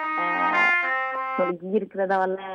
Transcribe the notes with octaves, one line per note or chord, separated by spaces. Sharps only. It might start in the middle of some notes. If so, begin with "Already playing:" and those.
Already playing: D#4
F4
C4
C4